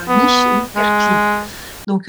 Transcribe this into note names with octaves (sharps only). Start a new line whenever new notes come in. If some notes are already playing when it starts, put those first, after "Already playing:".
B3
G#3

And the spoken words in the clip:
niche et hyper clean. Donc,